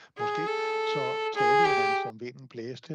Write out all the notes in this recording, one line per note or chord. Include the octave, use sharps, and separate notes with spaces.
G#4
A4
G#4
G4